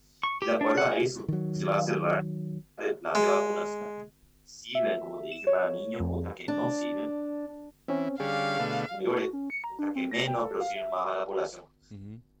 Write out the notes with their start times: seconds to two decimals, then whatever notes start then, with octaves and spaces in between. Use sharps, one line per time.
0.23 C#6
0.42 G4
0.61 D4
0.78 F#5
0.91 G#4
1.28 D#3 F#3
3.15 G#3
4.75 E5
5.31 E7
5.47 C#5
6.00 F2
6.48 D4
7.88 E3 C4 C#4
8.20 D3 G3 C#4 G#4 F5
8.59 B2 D3 A3
9.20 F#4
9.33 C#4
9.50 C#7
9.64 A#5
9.79 D4
9.96 C4
10.11 A#6
10.27 G5
10.42 A4
10.61 F5
10.76 E5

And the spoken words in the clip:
Y de acuerdo a eso, se va a cerrar el plan de vacunación. Sirven, como te dije, para niños, otras que no sirven, otras que son mayores, otras que menos, pero sirven más a la población.